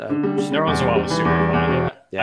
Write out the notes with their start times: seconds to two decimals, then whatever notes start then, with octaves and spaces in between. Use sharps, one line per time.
0.10 D3
0.23 G3
0.38 G3
0.52 G3
0.67 E2
0.81 G3
0.96 G3
1.10 E3
1.25 E2
1.39 G3
1.53 E2
1.68 B2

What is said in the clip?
Uh, just- Nerlens Noel was super fun. yeah, yeah.